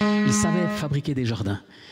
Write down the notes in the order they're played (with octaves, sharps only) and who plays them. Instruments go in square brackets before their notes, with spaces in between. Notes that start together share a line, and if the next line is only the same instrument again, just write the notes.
[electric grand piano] G#3